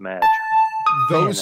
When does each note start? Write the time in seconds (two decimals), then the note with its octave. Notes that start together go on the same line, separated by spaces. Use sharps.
0.22 A5
0.86 D#6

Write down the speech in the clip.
match. those